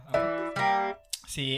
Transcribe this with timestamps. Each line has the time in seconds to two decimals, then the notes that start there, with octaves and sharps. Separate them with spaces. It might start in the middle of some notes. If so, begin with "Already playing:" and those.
0.14 E3 D5 E5
0.56 G3 A#3